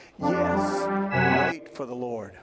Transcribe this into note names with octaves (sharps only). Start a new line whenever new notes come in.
F2 D4
G3
F#2 C3 F#5 G#5 B6 E7